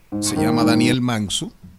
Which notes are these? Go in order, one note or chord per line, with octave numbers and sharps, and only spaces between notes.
G#2
D#3 A#3
G#2